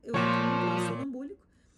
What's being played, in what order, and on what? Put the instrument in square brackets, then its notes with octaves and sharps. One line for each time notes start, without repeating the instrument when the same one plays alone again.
[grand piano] A#2 C#5 [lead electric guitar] F3